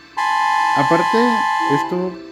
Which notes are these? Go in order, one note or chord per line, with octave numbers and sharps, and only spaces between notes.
G#5 A5 B5 C6